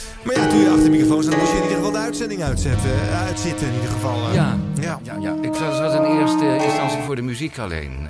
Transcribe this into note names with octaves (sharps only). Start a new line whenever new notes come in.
G#2 B2 D#3 G4 F#5
E3 G#3 B3 D4 C#5 D#5
E1 F#2
F#1 G#2
D#3 G3
D#4
D#5
F3 D#4
D3 A3 G#4 E5 G5